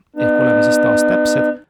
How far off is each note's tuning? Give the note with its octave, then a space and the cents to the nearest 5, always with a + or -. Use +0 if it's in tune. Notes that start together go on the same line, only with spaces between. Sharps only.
B3 +10 D#4 -45